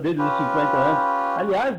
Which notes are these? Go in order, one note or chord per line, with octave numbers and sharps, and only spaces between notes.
C#4 F4 G4 B4